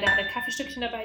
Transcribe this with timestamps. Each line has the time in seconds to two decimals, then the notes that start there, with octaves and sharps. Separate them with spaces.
0.07 A6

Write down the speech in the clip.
der hatte Kaffeestückchen dabei.